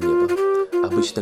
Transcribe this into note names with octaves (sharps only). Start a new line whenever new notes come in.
F4
F4
G4
F4
F4